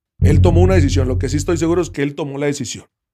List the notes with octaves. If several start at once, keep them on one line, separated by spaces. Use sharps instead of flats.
F1 F#2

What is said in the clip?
Él tomó una decisión, lo que sí estoy seguro es que él tomó la decisión